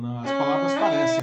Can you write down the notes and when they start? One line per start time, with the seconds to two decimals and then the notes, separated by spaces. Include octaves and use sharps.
0.24 C#4
0.77 E4